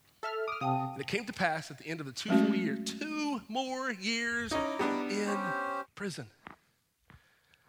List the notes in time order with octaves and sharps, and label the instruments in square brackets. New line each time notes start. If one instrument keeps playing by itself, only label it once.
[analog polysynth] A4 E5 F6
[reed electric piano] D6 [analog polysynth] D#6 F6
[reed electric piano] C3 [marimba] F5 G5 A5 [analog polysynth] D#6
[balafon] F#3 G#3 A3 C#4 F#4
[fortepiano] C#4 D#4 [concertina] E4 A#5 D6
[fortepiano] G3 B3 D4
[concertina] C#4 G4 C5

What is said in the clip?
And it came to pass at the end of the two full years, two more years in prison.